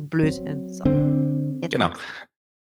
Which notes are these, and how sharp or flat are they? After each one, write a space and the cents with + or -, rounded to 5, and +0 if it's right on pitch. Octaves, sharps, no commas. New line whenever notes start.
F#3 +0 C4 +0
D3 +0 C4 +0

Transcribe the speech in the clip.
blöd hin. So. Jetzt Genau.